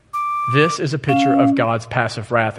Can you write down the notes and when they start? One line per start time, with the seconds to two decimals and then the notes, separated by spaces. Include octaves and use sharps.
0.14 D6
1.09 C#4 F5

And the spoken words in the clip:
This is a picture of God's passive wrath.